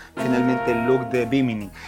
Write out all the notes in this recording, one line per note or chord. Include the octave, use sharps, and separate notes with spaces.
C3 A3 F4 A#4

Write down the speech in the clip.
finalmente el look de Bimini.